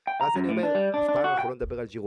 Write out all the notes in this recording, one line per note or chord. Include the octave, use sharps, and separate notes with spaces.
G5
A#5
F#2
A2
D4
G3
D4
D4
F#4
G5